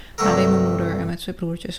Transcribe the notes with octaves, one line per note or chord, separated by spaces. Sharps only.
G2 C3 A3 F#4 A4 A#4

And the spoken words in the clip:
Alleen mijn moeder en met zijn broertjes.